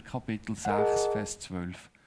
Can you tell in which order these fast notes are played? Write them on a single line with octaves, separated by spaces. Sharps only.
F#5 A#4 D#5 G#4 A5